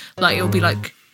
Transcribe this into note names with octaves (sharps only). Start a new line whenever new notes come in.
F#3
G2
G#2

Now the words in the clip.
like it'll be like